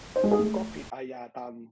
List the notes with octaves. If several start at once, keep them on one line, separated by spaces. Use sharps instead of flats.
C5
G#3
G#4
A3